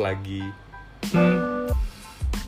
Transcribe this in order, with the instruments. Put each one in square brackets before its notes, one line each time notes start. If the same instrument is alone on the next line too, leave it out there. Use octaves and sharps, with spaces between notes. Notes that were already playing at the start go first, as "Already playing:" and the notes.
[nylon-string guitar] B3 [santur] D4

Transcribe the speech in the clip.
lagi. Hmm.